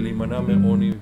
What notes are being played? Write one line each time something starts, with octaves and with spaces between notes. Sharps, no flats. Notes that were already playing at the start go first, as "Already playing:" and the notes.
Already playing: F#3 A3
E2 C3 E3
F#3
G2 D3 E3 G3